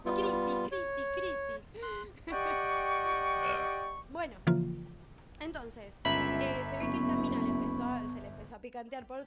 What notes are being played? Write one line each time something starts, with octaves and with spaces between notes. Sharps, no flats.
G3 B3 F4
C#5
C6 F#6
G4 D5 D#5 F#5 G5 C#6
C#3 E3 F3 A#3 F4
G1 C#2 E5 A#5 B5
F#1 B3 C#6